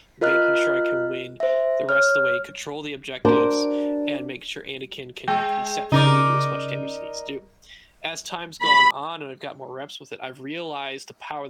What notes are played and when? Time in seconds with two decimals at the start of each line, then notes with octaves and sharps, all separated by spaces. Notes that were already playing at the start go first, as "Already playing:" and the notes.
0.21 F4 A#4 D#5 F6 F#6
1.40 C5 E5
1.89 C#5 F6
3.25 D4 F#4 A#4 C5
5.28 G#3 G5
5.92 C#3 D#4 A#4 D5
8.62 B5